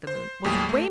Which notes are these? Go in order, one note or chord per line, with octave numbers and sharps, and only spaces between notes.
C5
D#2 A2 G3 G4 G#4
A3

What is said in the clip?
the moon, was way